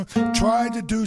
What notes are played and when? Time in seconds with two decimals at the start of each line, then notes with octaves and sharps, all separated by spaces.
0.16 A#3